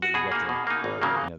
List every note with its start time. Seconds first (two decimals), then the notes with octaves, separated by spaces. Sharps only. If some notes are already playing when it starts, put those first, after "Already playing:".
0.02 F#4
0.14 B2 G#4
0.32 A#3 D#4
0.49 B2
0.67 A#3 D#4
0.84 G#1
1.02 C#3 F#3 A#3